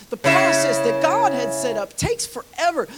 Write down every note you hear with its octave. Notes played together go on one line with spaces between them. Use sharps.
C#3 E4 E5